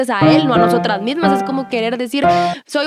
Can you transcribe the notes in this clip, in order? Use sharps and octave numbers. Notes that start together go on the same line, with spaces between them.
D#3 D#4
F3 F4
G3 G4
F3 F4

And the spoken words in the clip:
es a él, no a nosotras mismas, es como querer decir, soy